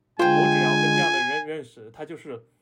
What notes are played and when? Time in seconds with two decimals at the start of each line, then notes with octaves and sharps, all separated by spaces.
0.19 D3 G#3 F4 C5 G5 G#5